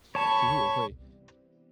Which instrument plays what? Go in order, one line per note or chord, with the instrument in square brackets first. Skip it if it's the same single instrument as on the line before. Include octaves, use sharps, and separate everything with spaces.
[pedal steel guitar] C#5 A5 [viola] B5 C#6